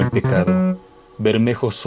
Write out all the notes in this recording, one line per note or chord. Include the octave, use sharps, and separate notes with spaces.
B2
A#2
C3
F3
F#3